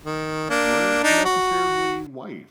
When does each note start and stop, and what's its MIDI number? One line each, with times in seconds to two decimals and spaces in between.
0.03 0.47 51
0.50 1.01 58
0.50 1.01 62
1.03 1.21 62
1.03 1.21 63
1.24 1.98 66